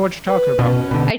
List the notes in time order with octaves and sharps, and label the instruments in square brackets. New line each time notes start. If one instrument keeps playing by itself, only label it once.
[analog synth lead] B4
[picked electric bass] B2 [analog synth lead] C#4
[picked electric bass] B2 D3 [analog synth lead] G3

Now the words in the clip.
what you're talking about. I